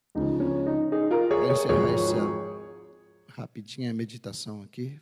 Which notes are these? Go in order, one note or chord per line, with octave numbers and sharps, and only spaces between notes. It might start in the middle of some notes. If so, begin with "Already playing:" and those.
C#2 C#3 F3 D#4
C#4
D#4
D#4 G#4
F4 A#4
G#4 C#5
G#4 C#5
G#1 G#2 F3 G#4 C#5